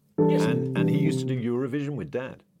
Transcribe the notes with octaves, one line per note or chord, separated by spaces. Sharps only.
E3 G3 D4 A4
C3
E3 G3 D4
C3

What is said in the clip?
Yes. And and he used to do Eurovision with Dad.